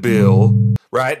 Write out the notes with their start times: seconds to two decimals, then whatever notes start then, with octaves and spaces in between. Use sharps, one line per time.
0.07 G3
0.13 C3
0.19 A2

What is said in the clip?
Bill. Right?